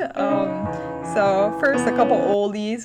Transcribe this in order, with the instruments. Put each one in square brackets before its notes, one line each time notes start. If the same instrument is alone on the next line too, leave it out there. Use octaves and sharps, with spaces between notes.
[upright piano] C#4
C#3 D#4
E2
E3
E3
E2 B3
C#4
E3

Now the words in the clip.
Um, so, first, a couple oldies.